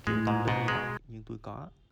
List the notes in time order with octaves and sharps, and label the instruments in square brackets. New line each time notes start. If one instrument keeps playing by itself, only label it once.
[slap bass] A2 [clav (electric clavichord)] G#3
[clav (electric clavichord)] G#2
[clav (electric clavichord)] G#2 [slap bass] B2
[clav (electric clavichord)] G#3